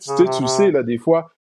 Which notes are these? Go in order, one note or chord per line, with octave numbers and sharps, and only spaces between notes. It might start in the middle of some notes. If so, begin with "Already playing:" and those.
C#3
C3
C3